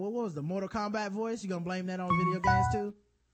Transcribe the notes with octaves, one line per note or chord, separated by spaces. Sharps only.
E3 F3 C#6
D1 F2 A#2 F#5 B5